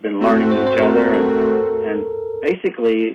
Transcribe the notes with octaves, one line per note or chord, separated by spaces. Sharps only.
A3 C4 F#4
C5
C5
A#4
A4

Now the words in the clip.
been learning each other, and and basically